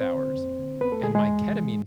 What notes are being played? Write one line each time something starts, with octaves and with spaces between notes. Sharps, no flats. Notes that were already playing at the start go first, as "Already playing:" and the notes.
Already playing: C4 C5
D3
F2
D3
F2 B3 B4
A3 A4
D3 G#3 G#4
G#3 G#4
E2
C3 E3